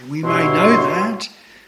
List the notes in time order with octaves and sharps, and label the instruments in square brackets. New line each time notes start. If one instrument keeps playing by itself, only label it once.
[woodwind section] G2 B2 B3 E4 C#5 C6